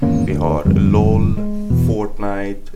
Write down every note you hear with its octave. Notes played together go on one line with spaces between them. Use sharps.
G#1 E2 A#3 C#4
D2
G1 F2 G3
G#3
E2 B2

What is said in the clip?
vi har LOL, Fortnite,